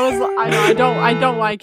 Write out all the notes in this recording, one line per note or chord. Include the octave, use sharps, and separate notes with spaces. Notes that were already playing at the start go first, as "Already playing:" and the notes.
G4
D#3
E3 A4